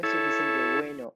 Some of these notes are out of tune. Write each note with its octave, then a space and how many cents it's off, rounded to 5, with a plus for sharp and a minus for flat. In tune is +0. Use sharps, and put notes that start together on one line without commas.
E4 +0 A4 -15 C#5 +0